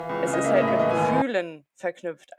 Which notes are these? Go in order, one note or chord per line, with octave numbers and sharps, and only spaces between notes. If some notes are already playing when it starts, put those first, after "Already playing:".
Already playing: E3 F5
C#2
C#3
D#5
A#3 E5
D#5
A2
E5
E3 D#5
G#5
D#2
G#5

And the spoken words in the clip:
es ist halt mit Gefühlen verknüpft.